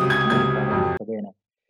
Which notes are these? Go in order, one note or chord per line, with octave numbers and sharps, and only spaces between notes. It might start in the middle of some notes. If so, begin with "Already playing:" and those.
Already playing: C#2 C3 F#3 D#6
G#6
C#2 C3 F#3 G#6
F2 C3 F#3